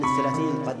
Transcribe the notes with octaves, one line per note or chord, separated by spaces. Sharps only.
C3 B5 C#6
D#3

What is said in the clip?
الثلاثين قد